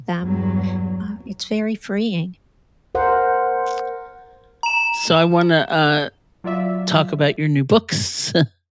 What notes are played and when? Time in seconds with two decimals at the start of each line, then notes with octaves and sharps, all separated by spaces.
0.19 E2 G2 F#3
2.95 A#4 C5 F#5
4.63 A#5 E7
6.44 F#3 F4 D5 E5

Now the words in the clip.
them, uh, it's very freeing. So, I want to uh, talk about your new books,